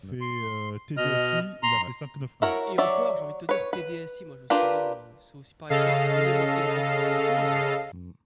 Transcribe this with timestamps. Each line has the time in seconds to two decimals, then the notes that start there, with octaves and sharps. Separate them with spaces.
0.21 C6
0.97 B2 D#5 F6
1.63 A#5 C6
2.42 E4 F#4 A#4 C#5
2.78 F#3 C#5 D5 E5
3.49 B4 C#5
3.73 B4
4.50 D4 F4 G4 A#4 B4
5.69 C#3 A4 D#5 F5 C7